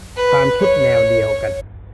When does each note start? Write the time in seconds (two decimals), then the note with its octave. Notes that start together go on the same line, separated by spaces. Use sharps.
0.17 B4
0.61 C#5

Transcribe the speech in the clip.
ความคิดแนวเดียวกัน